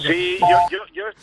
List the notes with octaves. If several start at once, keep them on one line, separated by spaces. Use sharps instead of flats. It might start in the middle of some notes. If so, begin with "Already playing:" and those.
F5 A5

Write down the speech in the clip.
Sí, yo, yo, yo